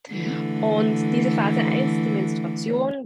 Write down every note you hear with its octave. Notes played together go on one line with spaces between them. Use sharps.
D3 E3 A3